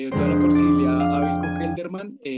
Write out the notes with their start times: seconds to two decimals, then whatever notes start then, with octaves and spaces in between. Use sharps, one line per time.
0.11 F2 D3 G#3 C4 C5
0.26 C5
0.40 C5
0.55 D5
1.00 F5
1.22 G5
1.43 G#5